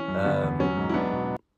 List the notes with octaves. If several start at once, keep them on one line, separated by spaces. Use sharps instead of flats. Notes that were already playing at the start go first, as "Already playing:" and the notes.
Already playing: E3 C#4
F#2
D3 B3
E2 B3
F#3 C#4
G#2
E4
F#3 B3 D4
B2